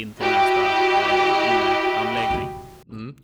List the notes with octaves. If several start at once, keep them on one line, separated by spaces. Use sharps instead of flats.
E4 F#4 G4 D#5